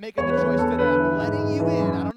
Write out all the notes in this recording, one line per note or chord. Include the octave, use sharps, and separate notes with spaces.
E2 C#5
B4
E2 C#5
E2 A4
D3 B4
E3
G#2
G#2
E3
F#2